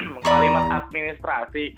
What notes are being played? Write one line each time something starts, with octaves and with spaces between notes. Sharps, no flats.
E2 D5 A#5 B5 C#6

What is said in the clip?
kalimat administrasi.